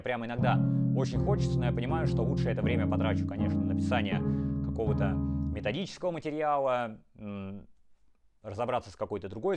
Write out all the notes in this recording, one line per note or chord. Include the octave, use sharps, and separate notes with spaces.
C3 F3 G#3 C#4
C#2 C3 F3
C#2 C3 F3
F#2 D#3 G#3 C#4
F#2 D#3 G#3 C#4
D#2 C#3 G#3
D#2 C#3 G#3